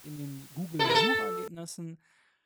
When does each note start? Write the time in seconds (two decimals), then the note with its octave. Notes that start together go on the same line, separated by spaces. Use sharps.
0.79 A4
0.85 E4
0.90 A#4
0.95 A4